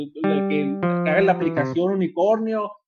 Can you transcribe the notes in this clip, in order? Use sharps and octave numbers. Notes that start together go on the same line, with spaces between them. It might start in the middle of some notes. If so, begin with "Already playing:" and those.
G3
F3
E3
C3